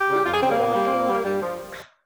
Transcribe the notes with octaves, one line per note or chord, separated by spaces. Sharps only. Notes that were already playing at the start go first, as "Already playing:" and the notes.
Already playing: G4
C#3 G3
F2 F4
G#4
C#3 G3 C4
A#3
A#2
G3
A#2
G3
G2 G3
F3